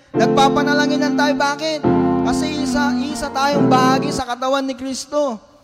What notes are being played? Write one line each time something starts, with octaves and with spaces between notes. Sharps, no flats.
D3 F3 A3 C4
F2 C#3 F3 G#3 C4
C4
B3
A#3
C3 E3 F#3 A3 C#4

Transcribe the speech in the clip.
Nagpapanalangin tayo, bakit? Kasi isa, isa tayong bahagi sa katawan ni Kristo.